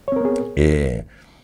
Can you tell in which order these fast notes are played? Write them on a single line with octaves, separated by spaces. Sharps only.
C#5 C4 A#4 B3 G#4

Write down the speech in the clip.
Eh,